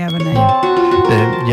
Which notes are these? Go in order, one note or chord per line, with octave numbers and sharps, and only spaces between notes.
C#6
C#5
C4
A5
F#4
F4
F#4
A#4
C5
A5